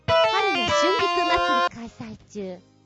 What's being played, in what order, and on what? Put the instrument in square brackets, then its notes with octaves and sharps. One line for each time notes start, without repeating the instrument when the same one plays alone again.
[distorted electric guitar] B4 [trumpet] E5
[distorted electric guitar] A4
G4
F4
[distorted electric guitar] E4 [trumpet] D5
[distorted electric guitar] F4
[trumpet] C5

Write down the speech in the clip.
春の春菊祭り開催中。